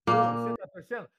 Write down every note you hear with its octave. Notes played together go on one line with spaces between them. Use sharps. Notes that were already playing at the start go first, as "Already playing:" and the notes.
A#2 A#3